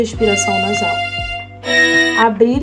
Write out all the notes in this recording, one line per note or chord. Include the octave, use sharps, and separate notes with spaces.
F5
B3 E4 A#6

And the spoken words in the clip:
aspiração nasal. Abrir